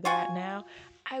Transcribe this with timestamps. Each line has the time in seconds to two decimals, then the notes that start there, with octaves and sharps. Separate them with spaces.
0.05 F4 F#4 G#5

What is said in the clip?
they're at now. I